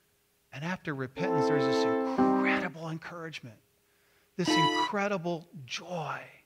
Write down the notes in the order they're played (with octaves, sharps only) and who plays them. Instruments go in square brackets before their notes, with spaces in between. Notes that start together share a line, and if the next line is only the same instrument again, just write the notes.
[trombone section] C4 E4 A4
[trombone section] G3 D#4 [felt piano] C4 G4
[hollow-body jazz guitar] D#4 F4 A4 [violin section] B5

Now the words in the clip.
And after repentance, there's this incredible encouragement, this incredible joy